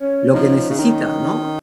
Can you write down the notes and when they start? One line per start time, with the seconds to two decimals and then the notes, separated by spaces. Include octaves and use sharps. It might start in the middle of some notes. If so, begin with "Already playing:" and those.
Already playing: C#4
0.34 F3 D#4
0.70 C#3
0.79 D#3 D#4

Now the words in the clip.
lo que necesita, ¿no?